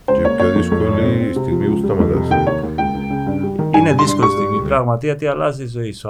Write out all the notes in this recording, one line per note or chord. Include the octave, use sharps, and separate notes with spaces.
C#2 C5
A#3 C#5
A#3 C#5
F2
F2
G#1
C4
C4
C3
F3
C#2
G3
F2
C3
D#2 G5
D#2 C#5
D#2
C#2 G5
C#2
C#3
G2
G3
D#3
G2 G#5
G3
C6
G2
G3 C#6
G3
G3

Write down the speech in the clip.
Και η πιο δύσκολη η στιγμή που σταματάς. Είναι δύσκολη στιγμή, Ναι. πράγματι, γιατί αλλάζει η ζωή σου.